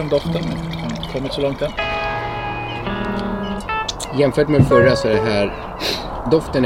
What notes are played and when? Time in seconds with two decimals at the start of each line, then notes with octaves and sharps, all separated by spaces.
0.25 E3
1.79 A#2 G#4 E5
2.87 G3 G#3
3.69 A4
4.71 C#5
5.13 A4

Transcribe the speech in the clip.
om doften. Jag har inte kommit så långt än. Jämfört med förra så är det här, doften